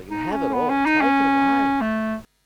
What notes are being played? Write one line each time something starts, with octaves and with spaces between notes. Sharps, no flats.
D#4
C#4
B3
C#4
D#4
C#4
A3